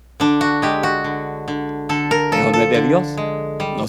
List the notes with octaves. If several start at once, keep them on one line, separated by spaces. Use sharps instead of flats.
D3 D4
F#4
G#3 G4
F#4
D3
D3
D3 A4
A#4
F3 A4
A4
D3
G#3
G3